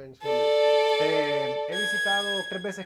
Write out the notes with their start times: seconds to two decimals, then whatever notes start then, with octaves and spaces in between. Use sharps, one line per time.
0.23 A4 D5
1.74 G#6